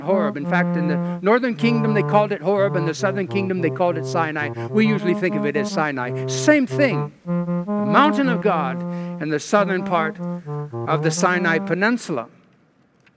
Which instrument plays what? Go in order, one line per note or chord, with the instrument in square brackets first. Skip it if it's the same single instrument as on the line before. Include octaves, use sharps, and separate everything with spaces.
[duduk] G#3
F3
D3
C3
D3
C3
A#2
C3
C3
A#2
A#2
C3
D3
G#3
G#3
G#3
G3
C3
C3
D3
F3
F3
G#3
G#3
G#3
F3
F3
F3
G3
G#3
F3
D3
A#2
D3
D#3
F3
G3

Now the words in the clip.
Horeb. In fact, in the northern kingdom, they called it Horeb, and the southern kingdom, they called it Sinai. We usually think of it as Sinai. Same thing. The mountain of God and the southern part of the Sinai Peninsula.